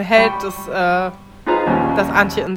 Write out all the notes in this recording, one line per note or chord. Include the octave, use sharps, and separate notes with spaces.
G3 G5 B5 C#6
D#4 F4 G#4 B4 C5 A#5
A#1 D#2 G3 C#4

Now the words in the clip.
hält, dass, äh, dass Antje in